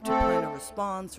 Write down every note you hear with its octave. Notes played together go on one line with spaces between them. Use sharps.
A3 C4 A4